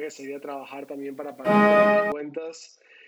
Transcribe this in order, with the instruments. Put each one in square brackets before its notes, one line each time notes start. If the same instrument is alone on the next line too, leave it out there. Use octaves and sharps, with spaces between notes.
[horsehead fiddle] G#3 D#5